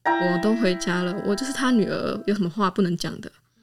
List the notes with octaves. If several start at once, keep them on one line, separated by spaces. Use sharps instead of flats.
E4 G5 A#5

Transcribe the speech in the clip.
我都回家了，我就是他女儿，有什么话不能讲的？